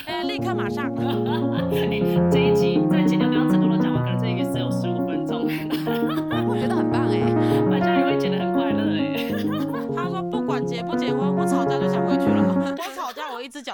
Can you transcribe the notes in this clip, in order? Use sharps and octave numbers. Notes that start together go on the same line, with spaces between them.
F4
C#4
A#2
G#3
A#2
C#4
A#2
G#3
A#2
C#4
F2
C#3
G#3
F3
F2
C#3
G#3
F3
D#3
F#3
D#3
B3
D#3
F#3
D#3
B3
B2
F#3
F4
C#4
B2
F#3
F4
C#4
D#3
A#3
D#3
D#4
D#3
A#3
D#3
D#4
A#2
G#3
A#2
D#4
A#2
G#3
A#2
D#4
C#3
F#3
F4
C#4
C#3
F#3
F4
C#4
G#2
D#3
C#4
A#3
G#2
D#3
C#4
A#3
C#3
F3
F4
B3
C#3
F3
F4
B3
C#3
F#3
F4
C#4
C#3
F#3
F4
C#4
G#2
F#3
C#4